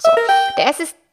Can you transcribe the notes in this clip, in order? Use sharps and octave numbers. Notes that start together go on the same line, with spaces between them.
E5
A#4
G5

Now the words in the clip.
So. Das ist